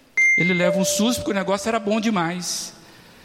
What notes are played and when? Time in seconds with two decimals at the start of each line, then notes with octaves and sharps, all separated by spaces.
0.17 C7
0.64 D5